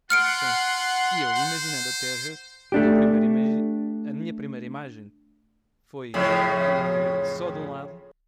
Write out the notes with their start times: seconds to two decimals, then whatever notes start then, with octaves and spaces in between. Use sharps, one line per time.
0.10 F4 F#5 C6 F6 C#7 D7
1.35 C5
2.72 A3 D4 G4
6.14 F2 A2 C#3